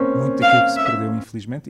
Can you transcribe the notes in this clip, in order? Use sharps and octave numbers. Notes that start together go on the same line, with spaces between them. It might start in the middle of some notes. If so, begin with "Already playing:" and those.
Already playing: A#3 C4 C#4
F5
E5